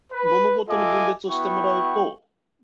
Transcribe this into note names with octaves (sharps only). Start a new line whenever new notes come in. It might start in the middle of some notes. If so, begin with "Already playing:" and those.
B4
F4 A4 D#5 E5 G#5 D6
B3 E4 F#4 G5 C#6